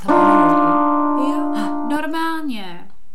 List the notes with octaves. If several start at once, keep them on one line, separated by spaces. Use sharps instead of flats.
D4 D#4 F4